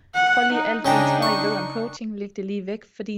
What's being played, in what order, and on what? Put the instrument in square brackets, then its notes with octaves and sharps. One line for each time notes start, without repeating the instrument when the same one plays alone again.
[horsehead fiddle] F#5
D#4
[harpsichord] C#3 G5 A#5 [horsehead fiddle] D4 D#4
[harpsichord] C#6